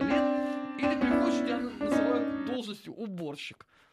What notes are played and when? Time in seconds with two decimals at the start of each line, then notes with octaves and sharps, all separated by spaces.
0.01 C#4
0.10 C4 D4
0.83 C4 D4
1.01 B3 C#4
1.11 D4 E4
1.81 D4
1.92 C#4 D#4